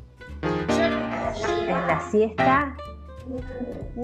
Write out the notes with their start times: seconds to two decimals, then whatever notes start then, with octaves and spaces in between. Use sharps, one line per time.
0.43 D#3 F3 G#4
0.68 A#2 A#3 D4 F4 G4 D#5
1.45 F4 G#4
2.38 A#1 C3 E5 G5 A#6 B6